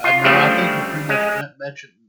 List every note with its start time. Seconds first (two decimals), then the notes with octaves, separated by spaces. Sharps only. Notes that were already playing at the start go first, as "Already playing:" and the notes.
0.04 F4
0.24 C#3 F3 G3 A3 C4 D4
1.09 G#3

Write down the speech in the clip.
I know. I think you pretty much mentioned.